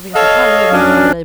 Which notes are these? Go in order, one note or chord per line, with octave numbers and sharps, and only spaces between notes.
A4 C#5 D#5 F5
F#2 C#4 D4